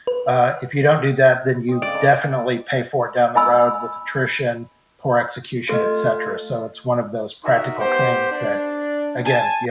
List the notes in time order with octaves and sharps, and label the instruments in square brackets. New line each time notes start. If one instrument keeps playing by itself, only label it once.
[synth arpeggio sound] B4
[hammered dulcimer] C4 D#5
[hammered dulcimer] C#3 [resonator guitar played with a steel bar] D5
[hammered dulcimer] G#3 D#4
[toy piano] D#5 G#5 B5 E6
[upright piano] A3 [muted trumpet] F4 [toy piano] A4 D#5
[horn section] D#4 F#4 A#4 E5
B3 G4 C5
D4
G#5 A5